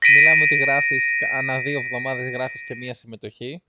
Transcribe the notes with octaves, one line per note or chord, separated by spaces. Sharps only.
A#6 B6 D7 D#7